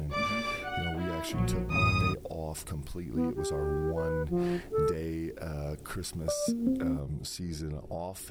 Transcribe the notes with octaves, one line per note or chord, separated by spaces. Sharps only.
D5 D6
F#5
E4
A#1 F#3
A1 F#2 D#6
B3
G4
B4
F3
A4
D5
A#3
C4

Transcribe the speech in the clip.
And mm-hmm. you know we actually took Monday off completely. It was our one day uh, Christmas um, season off.